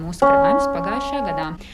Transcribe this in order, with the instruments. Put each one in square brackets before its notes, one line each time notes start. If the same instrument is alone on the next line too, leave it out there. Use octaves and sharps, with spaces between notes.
[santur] C#4